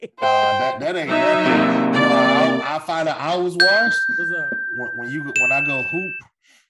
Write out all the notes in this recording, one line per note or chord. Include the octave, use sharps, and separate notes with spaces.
C5 G5
F#3 D#4 E5
C3 A#3
D5
G6
E7